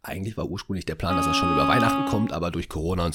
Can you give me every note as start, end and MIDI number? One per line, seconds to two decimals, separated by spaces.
1.10 2.39 61
1.10 2.15 87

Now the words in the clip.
Eigentlich war ursprünglich der Plan, dass er schon über Weihnachten kommt, aber durch Corona und